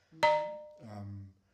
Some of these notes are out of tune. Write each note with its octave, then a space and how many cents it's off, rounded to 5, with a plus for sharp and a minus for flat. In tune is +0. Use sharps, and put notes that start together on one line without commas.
D5 +45 A#5 -5